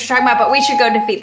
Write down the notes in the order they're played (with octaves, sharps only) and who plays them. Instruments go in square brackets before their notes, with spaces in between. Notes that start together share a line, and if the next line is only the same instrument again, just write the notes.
[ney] G#5